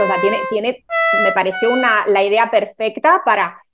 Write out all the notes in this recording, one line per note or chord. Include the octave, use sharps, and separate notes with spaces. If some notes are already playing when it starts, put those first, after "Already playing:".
Already playing: C5
E5
F#5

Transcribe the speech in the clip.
O sea, tiene, tiene me pareció una, la idea perfecta para